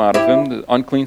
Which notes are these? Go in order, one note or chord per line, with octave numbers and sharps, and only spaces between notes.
E4 G4